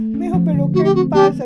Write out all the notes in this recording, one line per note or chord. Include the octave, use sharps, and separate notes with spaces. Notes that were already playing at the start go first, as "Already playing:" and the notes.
Already playing: A3
C#4
F3
D3
A3 F#4
G4
C4 F#4
A#3 G4